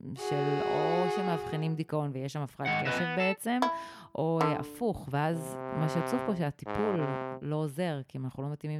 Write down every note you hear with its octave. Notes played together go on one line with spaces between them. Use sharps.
F#4 G#4
G#2 D#3 F#5
F2 A#2 B3 B4 D#5 E5
B3
A4
E4
D3
C3
G#2
C3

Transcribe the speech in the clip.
של או שמאבחנים דיכאון ויש שם הפרעת קשב בעצם, או אה, הפוך, ואז מה שעצוב פה שהטיפול לא עוזר, כי אם אנחנו לא מתאימים